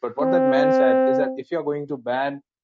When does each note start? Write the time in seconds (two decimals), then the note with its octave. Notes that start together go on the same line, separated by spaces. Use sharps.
0.20 C4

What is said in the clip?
But what that man said is that if you are going to ban